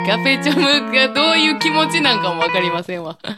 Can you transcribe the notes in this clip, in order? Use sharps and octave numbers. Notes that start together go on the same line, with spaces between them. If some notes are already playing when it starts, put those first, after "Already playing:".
Already playing: F3 A#4
C#4
A3
G#3 A4
E3 A#4
E3 B4
A#4
E3 B4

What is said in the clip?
ガペチョムがどういう気持ちなんかもわかりませんわ。